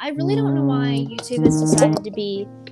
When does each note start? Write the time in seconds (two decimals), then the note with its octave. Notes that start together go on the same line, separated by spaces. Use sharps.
0.18 C#3
1.38 D#3